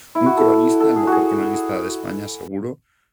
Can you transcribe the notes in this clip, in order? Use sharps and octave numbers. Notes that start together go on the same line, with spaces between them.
E4
F#4
A4
A4
G#4
F#4 G#4